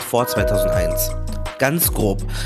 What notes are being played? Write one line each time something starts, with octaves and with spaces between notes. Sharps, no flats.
D#4 B4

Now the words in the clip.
vor 2001. Ganz grob.